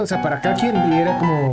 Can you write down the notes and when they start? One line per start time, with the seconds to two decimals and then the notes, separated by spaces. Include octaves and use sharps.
0.12 B2 F#5 G#5
0.43 B2 F5 G5
0.59 F#5 G#5
0.75 B2 F5 G5
0.91 G5 A5
1.07 B2 G#5 A#5
1.23 A5 B5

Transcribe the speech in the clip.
O sea, para cada quien. Y era como.